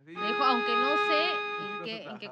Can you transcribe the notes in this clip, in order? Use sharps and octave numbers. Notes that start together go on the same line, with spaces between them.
G#4 D#6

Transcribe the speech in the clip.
sí. Le dijo, aunque no sé ¿En qué cosa en qué trabaja?